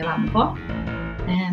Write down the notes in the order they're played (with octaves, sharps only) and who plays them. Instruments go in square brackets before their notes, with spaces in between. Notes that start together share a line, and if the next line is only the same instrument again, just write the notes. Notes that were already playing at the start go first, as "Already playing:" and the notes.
[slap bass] D#3
F1
E2
A1
A1
D1